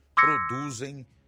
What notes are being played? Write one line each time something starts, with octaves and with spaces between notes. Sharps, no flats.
C6 D6 E6 G#6 A#6 C#7